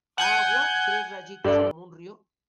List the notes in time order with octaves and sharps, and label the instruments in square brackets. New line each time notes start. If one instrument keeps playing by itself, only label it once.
[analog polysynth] F#5 G#5 G6
[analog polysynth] G2 [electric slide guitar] A4 D5